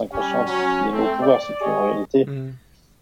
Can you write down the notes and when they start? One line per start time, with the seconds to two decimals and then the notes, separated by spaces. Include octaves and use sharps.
0.11 G3 C#4
0.47 F#3 C#4
0.93 A3 C4
1.22 D5
1.61 G4 G#4 C#5 D#5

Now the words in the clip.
inconsciente qui, qui les met au pouvoir, si tu veux. En réalité, mm.